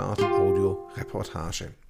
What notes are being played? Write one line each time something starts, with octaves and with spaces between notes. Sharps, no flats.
F4 G4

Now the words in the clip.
Art Audio-Reportage.